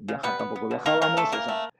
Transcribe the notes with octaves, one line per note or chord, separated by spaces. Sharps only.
C#3
G3 B3 B4
B3
B3
B2
A3 A#3 A#4
C#3 A#3 A#4
E3 A3 A4
C#3 A#3 A#4
A3